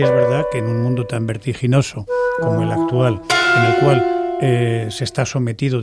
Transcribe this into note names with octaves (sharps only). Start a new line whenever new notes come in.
B4 C#5 D5
B4
E3
E4
F4 F#4 E5 F5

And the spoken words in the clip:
es verdad que en un mundo tan vertiginoso como el actual, en el cual eh, se está sometido,